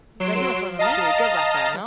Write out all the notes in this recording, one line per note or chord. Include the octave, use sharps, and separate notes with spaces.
F#3 C6 D7 E7
D#5 F5 A5 A#5